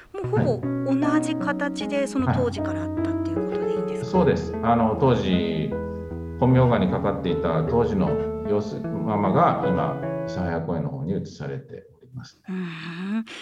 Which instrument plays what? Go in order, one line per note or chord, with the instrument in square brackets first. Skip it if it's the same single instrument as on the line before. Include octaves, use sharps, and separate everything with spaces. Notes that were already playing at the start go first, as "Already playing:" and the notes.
[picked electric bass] B2
[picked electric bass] B2 [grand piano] C#4
[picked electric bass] B3 [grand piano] D#4
[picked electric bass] F#3
G#3
F#2
[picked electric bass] F#2 [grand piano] D#4
[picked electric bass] F#2 [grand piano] E4
[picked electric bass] F#3 [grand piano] G#4
[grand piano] G#4
A4
[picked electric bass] F#3
[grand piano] A4
[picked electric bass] E2 [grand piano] G#4
[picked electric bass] A3
E2
G#3
[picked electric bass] E2 [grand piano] B4
[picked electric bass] E2
D#2
C#3
[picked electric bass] D#2 [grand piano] A4
[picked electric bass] D#2 [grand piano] G#4
[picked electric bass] A3 [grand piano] A4
[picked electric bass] A3
E3
E3
[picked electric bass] C#3 [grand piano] B4
[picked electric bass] E3 [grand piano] C#5